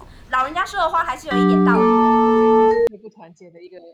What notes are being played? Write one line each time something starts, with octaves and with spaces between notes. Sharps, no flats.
F#3 D4 G4
A#3 A4 D6
A#4